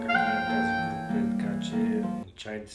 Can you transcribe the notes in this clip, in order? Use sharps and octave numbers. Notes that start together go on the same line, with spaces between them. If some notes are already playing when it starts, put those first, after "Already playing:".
Already playing: A#3 A4 C#5
F5
F3 G5
A#3 E4 A4 C#5
E3
G3 A#3
E3
G3 A#3
F3